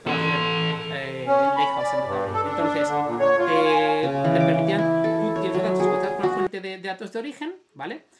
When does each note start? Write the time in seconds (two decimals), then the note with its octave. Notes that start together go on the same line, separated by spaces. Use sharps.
0.07 A4 C6
1.27 C#4
1.57 B5
1.77 D5
2.05 G2
2.33 A4
2.45 D4
2.61 D4
2.88 D3
3.07 A#2
3.20 C#5
3.38 F4
3.65 G#5
4.03 C#3
4.24 E3
4.40 D6
4.78 E4
5.04 A4
5.36 C#5
5.55 F#3
5.80 G#4
6.23 F#4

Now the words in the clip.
para hacer eh, en Databricks. Entonces, te, te permitían, tú tienes los datos conectados con una fuente de, datos de origen, ¿vale?